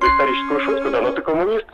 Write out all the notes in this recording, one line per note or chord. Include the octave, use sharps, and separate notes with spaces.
C#4 C6 F#6 C7